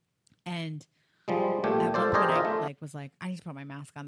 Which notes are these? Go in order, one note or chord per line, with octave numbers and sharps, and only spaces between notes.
F3 G3 G#3
A#2 A3 G4
F4 A4 C5 D5
G4 G#4 A#4 C5 D5 D#5
F4 E5
A3